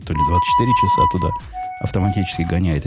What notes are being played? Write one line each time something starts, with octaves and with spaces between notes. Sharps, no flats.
B5
F#5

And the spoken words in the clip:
то ли 24 часа туда автоматически гоняет